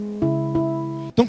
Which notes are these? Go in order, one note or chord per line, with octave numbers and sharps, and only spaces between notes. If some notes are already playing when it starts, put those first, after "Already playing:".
Already playing: G#3
C#3 E4
E4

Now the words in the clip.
Então,